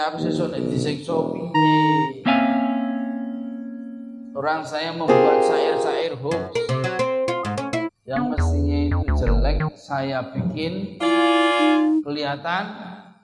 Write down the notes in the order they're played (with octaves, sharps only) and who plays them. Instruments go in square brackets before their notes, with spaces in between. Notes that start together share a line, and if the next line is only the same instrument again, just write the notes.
[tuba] D#2
B1
E1
[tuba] D#3 [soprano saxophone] A#5
[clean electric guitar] A#3 C4 C#4 E5 F5 G#5
[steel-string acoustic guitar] C4 F4 G4 G#4 A#4
[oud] F#2
A#4
C3
F#3
C4
F4
G#2
C#4
E4
[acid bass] B3
E2
F2
D2
G1
D#3
[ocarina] E4 [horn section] F4 D5 G#5
[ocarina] D#4